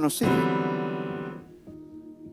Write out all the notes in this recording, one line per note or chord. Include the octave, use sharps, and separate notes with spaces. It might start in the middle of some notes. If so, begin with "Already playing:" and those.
D3 E3 F#3 G3 B3 C4